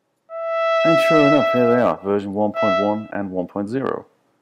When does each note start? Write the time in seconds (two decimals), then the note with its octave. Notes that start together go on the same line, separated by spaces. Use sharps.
0.31 E5
2.55 E5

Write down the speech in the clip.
and sure enough, here they are, version 1.1 and 1.0.